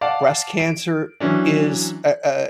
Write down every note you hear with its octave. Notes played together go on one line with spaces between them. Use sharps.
D5 F5 F#5 A5
D7
E3 F#3 C#4 D4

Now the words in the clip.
breast cancer is a,